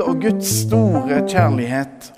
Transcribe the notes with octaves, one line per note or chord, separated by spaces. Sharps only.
C4
G3
A2
A2
C4
G3
A2